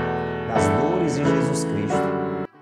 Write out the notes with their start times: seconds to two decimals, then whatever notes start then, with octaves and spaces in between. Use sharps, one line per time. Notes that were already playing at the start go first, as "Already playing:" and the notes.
Already playing: E2 B2 A3
0.55 E2 D3 A3 E4 A4
1.23 C#3 E3 A3
1.90 F#2 D3 G3 D4 F#4